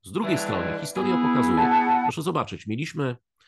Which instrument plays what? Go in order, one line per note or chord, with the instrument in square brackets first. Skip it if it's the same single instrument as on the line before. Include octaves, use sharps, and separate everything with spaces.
[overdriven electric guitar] E3 D4
[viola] B3 E4 [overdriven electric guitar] G#4
[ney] F#5 [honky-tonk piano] A5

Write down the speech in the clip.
Z drugiej strony historia pokazuje, proszę zobaczyć, mieliśmy